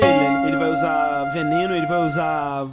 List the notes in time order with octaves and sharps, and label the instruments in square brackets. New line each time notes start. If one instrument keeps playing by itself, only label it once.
[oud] C#4 [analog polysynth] F5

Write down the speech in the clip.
ele, né? Ele, ele vai usar veneno, ele vai usar.